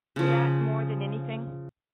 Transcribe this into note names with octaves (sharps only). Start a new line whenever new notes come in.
C#3 F3